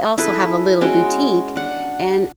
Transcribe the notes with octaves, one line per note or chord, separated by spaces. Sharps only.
E4 G#4 A4 B4
G#3 C#4 F#4 G5
D4 F#5